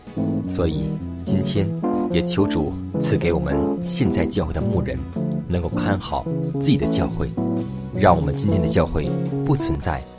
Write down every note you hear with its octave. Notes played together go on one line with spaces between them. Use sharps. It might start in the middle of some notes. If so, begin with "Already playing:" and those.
G#2 E3 A3 C4
F#2
D#3 G3
F2
C#3 F#3 A3
E3
G#3 B3 D4 F4
F3
A3 D4
F#2
C#3 E3 G#3
F3
G#3 C#4 F4 A4
F3
G#3 B3 E4 G4
B1
A#2 G3
F2
D3 F3 A3
A#1
A2 F3 A#3 D4
C#2
C#3 E3
C#3
E3 A3 C#4
A1
A2 F#3 B3 E4
C2
A#2 F#3
C#3
E3 A3
E2
C#3 F3
C#3
E4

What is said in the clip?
所以今天也求主赐给我们现在教会的牧人，能够看好自己的教会，让我们今天的教会不存在